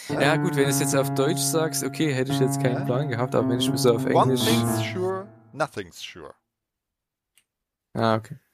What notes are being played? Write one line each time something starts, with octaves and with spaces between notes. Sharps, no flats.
D3
D#3
D3
C#3
C#3
C#3
C3
C3
C#3
C3
B2
A2
A#2
A2